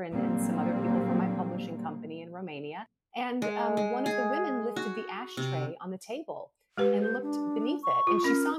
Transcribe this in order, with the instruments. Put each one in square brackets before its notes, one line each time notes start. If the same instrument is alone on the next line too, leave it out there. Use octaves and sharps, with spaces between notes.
[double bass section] A#2 D3 F#3 G3 A#3 C4
[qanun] G#3
G#3
G#4
F#4
C3
[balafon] G#3 G4 B4
[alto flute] C5
D4
C#6
[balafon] F4
[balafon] C#4 [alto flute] A#4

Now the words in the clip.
and, and some other people from my publishing company in Romania. And um, one of the women lifted the ashtray on the table and looked beneath it. And she saw